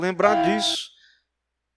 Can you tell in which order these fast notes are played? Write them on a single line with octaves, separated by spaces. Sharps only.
F5 G5 E4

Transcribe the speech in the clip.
Lembrar disso.